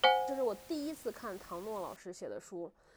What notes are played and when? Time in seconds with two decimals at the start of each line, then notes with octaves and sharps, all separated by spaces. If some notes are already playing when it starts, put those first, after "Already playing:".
0.04 C5 F#5 G#5